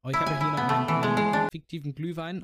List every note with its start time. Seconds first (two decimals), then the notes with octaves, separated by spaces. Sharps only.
0.13 E4
0.26 G#5
0.41 E4
0.57 B3
0.69 A3
0.88 E3
1.03 G#3
1.17 G#3
1.33 D4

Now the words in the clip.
Oh, ich habe ja hier noch meinen, meinen fiktiven Glühwein.